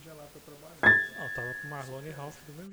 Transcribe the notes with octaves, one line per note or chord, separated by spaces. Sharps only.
G#6 A6